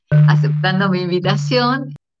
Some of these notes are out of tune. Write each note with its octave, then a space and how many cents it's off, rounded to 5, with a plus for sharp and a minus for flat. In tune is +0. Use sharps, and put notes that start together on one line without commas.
D3 +40
D3 -20